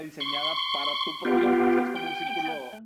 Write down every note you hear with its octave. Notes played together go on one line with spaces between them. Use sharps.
C6 C#6
B3 F4 G4
G5